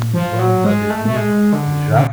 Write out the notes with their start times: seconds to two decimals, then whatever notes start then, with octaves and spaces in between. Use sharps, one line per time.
0.13 F3
0.39 F#3
0.64 G#3
0.90 A3
1.05 A3
1.16 G#3
1.53 D3
1.92 D3